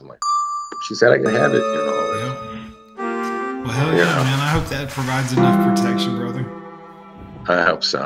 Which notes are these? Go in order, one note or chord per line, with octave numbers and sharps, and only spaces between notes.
D6
A3 A4 C#5 D#6
A#3 F4 G4
C4
D3 C#4 G5 A5
E3 G3 F4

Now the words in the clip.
I'm like, she said I could have it. You know. Yeah. Well, hell yeah, Yeah. man. I hope that provides enough protection, brother. I hope so.